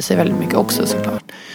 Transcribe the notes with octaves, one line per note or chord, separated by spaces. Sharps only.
G#2
F3 B3
A2
B3
G#3
G#2 C5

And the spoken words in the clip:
sig väldigt mycket också såklart.